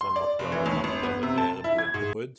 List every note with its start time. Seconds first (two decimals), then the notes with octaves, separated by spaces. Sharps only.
0.01 C6
0.16 D5
0.39 F1
0.52 E3
0.66 D#2
0.84 G1
1.03 B3
1.23 C3
1.38 A5
1.64 E4
1.78 G#6
1.94 G#2